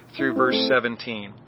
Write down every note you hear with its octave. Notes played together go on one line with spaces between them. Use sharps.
E4
C4
A3